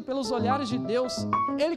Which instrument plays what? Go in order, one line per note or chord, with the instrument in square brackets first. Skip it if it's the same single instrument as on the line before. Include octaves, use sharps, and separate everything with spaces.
[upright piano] A4
G#2
D6
C3
E5
E5
G#2
C#6
C#4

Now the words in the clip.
pelos olhares de Deus. Ele